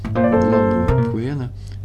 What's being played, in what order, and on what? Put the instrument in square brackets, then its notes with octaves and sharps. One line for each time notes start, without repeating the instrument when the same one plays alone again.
[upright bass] A2
[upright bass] A#2 [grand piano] C5
[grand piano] D5
A4 C5
A4 C5
[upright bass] C3 [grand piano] A#4
[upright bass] A#2